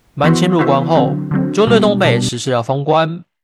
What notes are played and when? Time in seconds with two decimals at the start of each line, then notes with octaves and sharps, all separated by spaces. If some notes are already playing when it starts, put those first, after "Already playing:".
0.23 E3 B3 F#4 C5 E5
0.59 E3 B3 F#4 C5 E5
0.95 D3 F#3 C4
1.31 D3 F#3 C4
1.67 B2 G3 D4
2.04 B2 G3 D4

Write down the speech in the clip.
满清入关后，就对东北实施了封关，